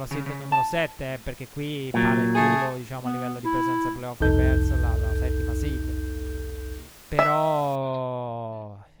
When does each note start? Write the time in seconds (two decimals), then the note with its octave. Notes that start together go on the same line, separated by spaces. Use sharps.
0.11 C#3
0.26 C#3
0.52 A5
1.94 A#2 F#3
2.35 A3 G#4
3.05 B3
3.45 E4
4.20 G1 C2 F2 D#4 A4 G6
7.19 E5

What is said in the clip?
la seed numero 7 eh, perché qui pala il culo diciamo a livello di presenza playoff ai Bears la, la settima seed. Però